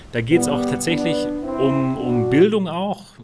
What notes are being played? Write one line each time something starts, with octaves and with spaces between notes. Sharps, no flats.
G3 B3
B3 D4
C4 E4
D4 F#4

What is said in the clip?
Da geht es auch tatsächlich um, um Bildung auch.